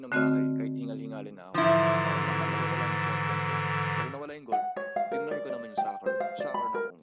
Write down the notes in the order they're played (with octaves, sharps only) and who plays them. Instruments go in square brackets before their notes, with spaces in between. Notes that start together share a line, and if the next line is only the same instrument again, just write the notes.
[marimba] D3 A3 C4 F#4 D#5 F6
[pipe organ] G#2 D3 E3 [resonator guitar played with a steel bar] F3 E4
[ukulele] F#5
C#5
F5
A#4
D5
D5
G5
C5
F5
D5
B5
A#4